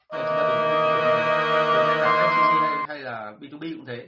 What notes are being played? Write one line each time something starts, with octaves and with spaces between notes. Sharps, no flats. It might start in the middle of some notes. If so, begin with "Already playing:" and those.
D#3 E3 A#3 D#5
C6